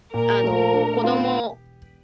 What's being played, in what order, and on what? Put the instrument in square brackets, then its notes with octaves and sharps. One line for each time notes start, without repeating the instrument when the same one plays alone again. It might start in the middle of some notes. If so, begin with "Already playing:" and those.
[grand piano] A#2 [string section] A#4
[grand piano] A3
D4
[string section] C4 [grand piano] F4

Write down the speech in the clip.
あの子供